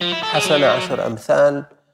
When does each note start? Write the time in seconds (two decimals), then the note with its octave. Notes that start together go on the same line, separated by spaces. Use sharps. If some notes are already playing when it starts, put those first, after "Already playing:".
0.01 F3
0.12 E4
0.23 A4
0.34 G#3
0.45 F#3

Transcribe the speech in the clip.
حسنه عشر أمثال.